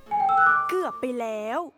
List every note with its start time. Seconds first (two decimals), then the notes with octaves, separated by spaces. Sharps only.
0.11 G#5
0.20 G5
0.29 E6
0.38 F#6
0.46 D6